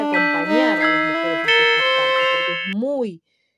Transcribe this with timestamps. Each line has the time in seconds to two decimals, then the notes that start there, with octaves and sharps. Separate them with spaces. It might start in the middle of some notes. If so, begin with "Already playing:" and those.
Already playing: D4
0.13 E6 G6 B6 D#7
0.46 D#4
0.80 D#4 E6 G#6 C7
1.14 E4
1.48 A#4 A6 C#7 E7 G7
1.82 C5
2.16 E6 A6 C7 F7